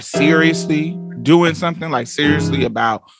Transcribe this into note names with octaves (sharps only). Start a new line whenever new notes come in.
F3 D#4 G4 G#4 B4 E5
C2 G2 E3 G#3 D4 G#4